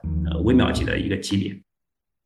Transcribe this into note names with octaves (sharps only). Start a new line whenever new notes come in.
D#2 F3
C2 A2 A#3 C#4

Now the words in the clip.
呃微秒级的一个级别。